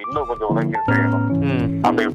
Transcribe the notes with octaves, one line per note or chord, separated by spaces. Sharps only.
D6
D3 F3 A#3 E4
A5
A2 B3 C#4 B4 A#5 F6
G#2 E3 C#4
B3 D4 E4 G#4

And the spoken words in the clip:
இன்னும் கொஞ்சம் உதவிகள் செய்யணும். அப்படின்னு